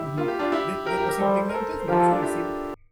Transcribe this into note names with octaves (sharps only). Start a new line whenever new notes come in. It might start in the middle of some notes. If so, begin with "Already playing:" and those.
Already playing: E4 G4
A#3 F4
G4
D4 F4
E4 G4
G4 A#4
G4 A#4
G4 A#4
G3 A4 C5
A#4
A4 C5
C5
F3 G4 A#4
F4 A4
G4
D4 F4
E4 G4